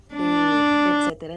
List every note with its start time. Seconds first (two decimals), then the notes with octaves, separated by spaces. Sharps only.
0.15 D4